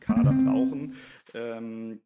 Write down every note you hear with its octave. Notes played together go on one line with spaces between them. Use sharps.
A3
A#3
C#3
C4